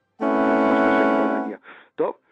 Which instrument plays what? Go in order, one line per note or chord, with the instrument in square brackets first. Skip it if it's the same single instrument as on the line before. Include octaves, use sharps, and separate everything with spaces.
[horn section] A3 C4 C#4 E4 B4 F#5